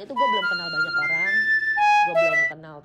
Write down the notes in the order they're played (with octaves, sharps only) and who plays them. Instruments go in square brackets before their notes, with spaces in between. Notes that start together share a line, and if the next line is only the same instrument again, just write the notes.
[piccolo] B5
F6
C7
A6
G#5
E5
B6